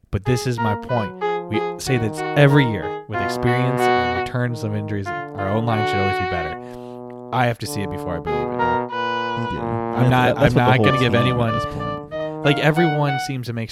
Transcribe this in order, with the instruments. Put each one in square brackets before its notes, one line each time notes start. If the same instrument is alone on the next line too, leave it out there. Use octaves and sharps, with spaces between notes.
[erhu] G#4
[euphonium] A#3 [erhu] A#4
[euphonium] F#3 [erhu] B4
[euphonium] F3 [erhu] G#4
[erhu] G#4
[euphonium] D#3 [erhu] F#4
[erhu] F#4
A#4
G#4
[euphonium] B2 [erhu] F4
[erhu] F#4
F#4
[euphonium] D#3
[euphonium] D3 [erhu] F4
[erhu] F4
F#4
[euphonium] B2
D3
[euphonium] B2 [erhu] G#4
[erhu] A#4
[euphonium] A#2 [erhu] B4
[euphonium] A#2
D3
B2
[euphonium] B2 [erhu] D5
[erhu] D5
[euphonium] D3 [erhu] D5
[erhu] D5
[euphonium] D#3 [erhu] D#5
[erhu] F5
F#5
F#5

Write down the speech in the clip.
but this is my point. We say that every year with experience and returns of injuries, our own line should always be better. I have to see it before I believe it now. Yeah, I'm not- I'm not gonna give anyone- at this point. Like everyone seems to make